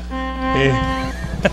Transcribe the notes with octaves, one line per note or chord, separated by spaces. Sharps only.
C4
C4
C4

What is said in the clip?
Eh,